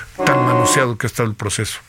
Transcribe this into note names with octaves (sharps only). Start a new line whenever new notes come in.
D#3 F3 F#3 D4 C#5 C6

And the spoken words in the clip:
tan manoseado que ha estado el proceso.